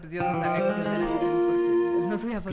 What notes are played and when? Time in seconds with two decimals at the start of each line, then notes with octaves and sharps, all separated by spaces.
0.20 F3 G5
0.34 E3
0.45 F3 G5
0.58 G3 C5
0.69 G#3
0.82 G#3 G#4
0.94 F4
1.02 A#3 E4
1.19 F4